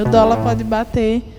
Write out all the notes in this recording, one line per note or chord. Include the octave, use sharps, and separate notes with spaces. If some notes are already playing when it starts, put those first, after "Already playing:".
B2
F#2
G2
A2